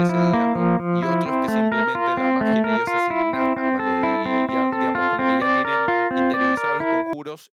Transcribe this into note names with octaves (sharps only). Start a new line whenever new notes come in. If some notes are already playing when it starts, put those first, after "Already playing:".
Already playing: F3
E4
A#3
F3
F3
E4
C4
A3
A#4
F4
C4
A3
A#4
F4
E4
C4
C4
A4
E4
C4
C4
A4
F4
C4
D5
A#4
F4
C4
D5
A#4
E4